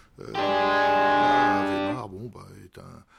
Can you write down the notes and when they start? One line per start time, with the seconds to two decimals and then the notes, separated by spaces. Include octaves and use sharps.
0.35 G#3 D4 G4